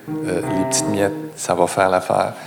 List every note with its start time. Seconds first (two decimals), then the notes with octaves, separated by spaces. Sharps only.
0.07 D#3
0.43 C3
0.78 D#3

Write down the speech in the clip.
euh, les petites miettes, ça va faire l'affaire.